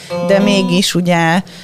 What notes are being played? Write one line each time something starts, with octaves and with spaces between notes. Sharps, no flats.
F3
B3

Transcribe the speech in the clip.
de mégis ugye